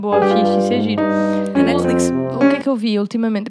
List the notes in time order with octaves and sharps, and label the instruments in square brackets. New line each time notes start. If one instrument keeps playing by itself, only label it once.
[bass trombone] G2 [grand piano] G#4
[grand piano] G4
F4
[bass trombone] G2
G#2
[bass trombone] G2 [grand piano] D#4
[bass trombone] F2 [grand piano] C#4
[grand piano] C4
[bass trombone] C3
[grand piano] C#4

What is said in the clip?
boa, fixe, isso é giro. Na O- Netflix. O, que é que eu vi ultimamente?